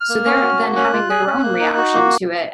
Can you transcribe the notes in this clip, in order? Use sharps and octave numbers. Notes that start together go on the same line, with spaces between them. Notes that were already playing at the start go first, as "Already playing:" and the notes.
Already playing: F6
A#3
C#4
F#4
A#3
C#4 F#6
F4
G#4
C#4
A#3
D#4
F#4
A#3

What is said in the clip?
So they're then having their own reaction to it.